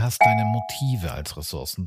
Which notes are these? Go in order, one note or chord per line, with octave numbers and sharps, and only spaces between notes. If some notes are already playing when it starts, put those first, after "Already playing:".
E5 F#5 G#5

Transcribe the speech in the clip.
hast deine Motive als Ressourcen,